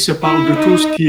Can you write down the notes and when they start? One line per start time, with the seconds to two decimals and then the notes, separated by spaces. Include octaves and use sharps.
0.23 E4
0.56 D#4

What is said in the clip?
ça parle de tout ce qui